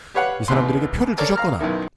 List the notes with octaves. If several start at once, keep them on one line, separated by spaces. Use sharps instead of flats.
G4 B4 C#5 F5 F#5
A1 D#2 C#3 B3 B4 C6
A4 A#4 C#5 D5
F5 A#5 F6
B1 F#2 D#3 E4